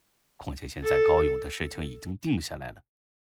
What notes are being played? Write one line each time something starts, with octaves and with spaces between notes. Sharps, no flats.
A4